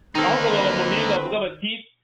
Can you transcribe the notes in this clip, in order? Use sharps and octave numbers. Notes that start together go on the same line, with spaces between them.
D3 D#3 A#3 C4 D#4 A4 B4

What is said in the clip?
Ahubwo bamunenga bavuga bati